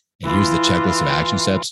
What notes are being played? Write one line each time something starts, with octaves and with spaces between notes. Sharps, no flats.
E3 F4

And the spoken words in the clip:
and here's the checklist of action steps.